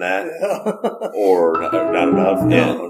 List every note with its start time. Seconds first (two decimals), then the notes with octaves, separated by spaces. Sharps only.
1.55 E6
1.72 E4
1.87 G#4
1.99 C#4
2.12 G3
2.25 E5
2.40 B1
2.54 B3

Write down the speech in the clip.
that, Yeah. or not, not enough. no,